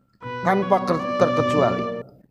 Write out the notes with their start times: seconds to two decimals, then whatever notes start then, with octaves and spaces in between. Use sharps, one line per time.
0.24 B2 B4
0.43 F#3
0.62 B3 C#5
0.81 B3
1.00 B3 D5
1.20 B2
1.39 B2
1.57 F#3
1.76 A#3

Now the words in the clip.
Tanpa terkecuali.